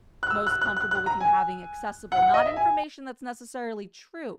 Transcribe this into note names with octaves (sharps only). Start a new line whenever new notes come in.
F#6
E6
F#6
F#6
F#6
F#6
A#5
G#5
F#5
F#5
D#5
E5
G#5